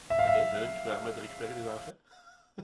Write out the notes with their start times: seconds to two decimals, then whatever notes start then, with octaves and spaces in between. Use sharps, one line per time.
0.10 E5
0.19 F5
0.28 E5